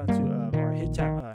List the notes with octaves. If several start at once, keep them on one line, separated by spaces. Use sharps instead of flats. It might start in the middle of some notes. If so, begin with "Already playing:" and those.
Already playing: G2
G3 A#3
D3
A#2 D#3
A#1
D#3